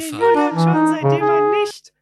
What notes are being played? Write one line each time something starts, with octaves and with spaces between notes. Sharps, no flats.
A#4
D4
E3
D#4
C#3
G#4